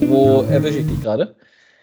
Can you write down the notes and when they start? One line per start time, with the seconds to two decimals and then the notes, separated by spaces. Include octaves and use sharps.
0.02 D4
0.24 A2
0.49 D#3
0.88 F1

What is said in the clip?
Wo erwische ich dich gerade?